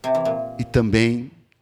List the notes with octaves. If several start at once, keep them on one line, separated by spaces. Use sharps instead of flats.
C3
E3
A#2